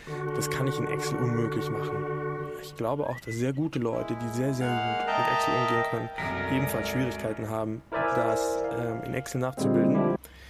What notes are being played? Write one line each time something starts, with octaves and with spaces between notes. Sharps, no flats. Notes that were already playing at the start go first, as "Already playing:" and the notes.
D3 F#4
G#3 E4
G#3 A#3 F5 F#5 F6
A#4 D#5 E5 G5 A5 A#5
C2 F#2 G#3 A4 A#4 D5 B6
E4 A#4 C5 D5 E5 G#5
F5
A#2 D3 G3 G#3 C4
D3 F3 E4 G4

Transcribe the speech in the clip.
das kann ich in Excel unmöglich machen. Ich glaube auch, dass sehr gute Leute, die sehr, sehr gut mit Excel umgehen können, ebenfalls Schwierigkeiten haben, das ähm, in Excel nachzubilden.